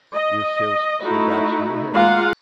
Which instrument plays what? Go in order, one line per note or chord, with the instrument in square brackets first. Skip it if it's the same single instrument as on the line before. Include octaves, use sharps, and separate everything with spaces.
[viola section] D#5
A3 D#4 E4 F#4
G#3 A#3 F4 F5 F#5